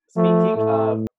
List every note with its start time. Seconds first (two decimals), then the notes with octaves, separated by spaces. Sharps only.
0.16 F3 A3
0.56 A2 A3